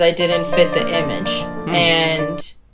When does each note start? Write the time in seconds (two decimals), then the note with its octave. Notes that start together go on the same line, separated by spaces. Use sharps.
0.20 C5
0.31 F3 D5
0.47 D3
0.52 C5 D#5
0.63 D3
0.72 D5
0.78 A#3
0.94 F3 D5
1.10 D3
1.25 A#3 D5
1.40 F3
1.57 A3
1.72 D3
1.88 D3
2.03 D3
2.19 D3 D5